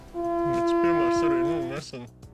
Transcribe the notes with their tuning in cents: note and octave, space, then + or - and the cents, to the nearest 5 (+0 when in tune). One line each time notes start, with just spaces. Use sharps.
F4 -45